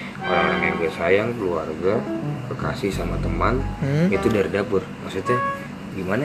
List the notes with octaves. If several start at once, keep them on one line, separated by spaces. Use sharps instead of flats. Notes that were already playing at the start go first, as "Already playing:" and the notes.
F#3 G5
G#3
E4
D3
B2
D2
F#1 F2 C#3 F#3
G2 G#5
D2 G3 C4 D#5
C#5